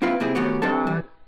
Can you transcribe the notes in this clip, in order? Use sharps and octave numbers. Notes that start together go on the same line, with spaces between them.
A#3 C4 E4 F4 B4 G5
C3 A#3 C4 E4 G#4
D#3 A3 B3 C#4 F#4 G4
D3 G3 C4 A4 A5
E3 G3